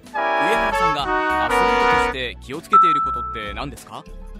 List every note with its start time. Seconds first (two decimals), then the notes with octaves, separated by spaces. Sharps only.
0.15 C#4 E4 G4 A#4 D5 G#5
0.71 A4 C#5
1.05 D#4 F#4
1.48 B3 C#4 A#4
2.73 E6